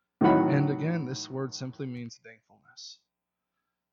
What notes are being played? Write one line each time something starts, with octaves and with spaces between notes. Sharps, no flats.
A2 D#3 E3 F#3 F#5 B5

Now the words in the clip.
And again, this word simply means thankfulness.